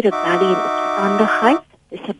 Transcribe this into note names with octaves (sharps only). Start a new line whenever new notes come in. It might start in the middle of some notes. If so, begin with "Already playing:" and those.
D#4 F#4 E5 D6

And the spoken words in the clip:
rebellie en opstandigheid. Dis 'n